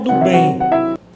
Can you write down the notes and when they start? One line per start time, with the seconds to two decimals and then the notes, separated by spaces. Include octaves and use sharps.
0.08 C3 D#3 F#3 C4 F#5
0.21 E5
0.33 F#4 F#5
0.60 F#5
0.72 E4 E5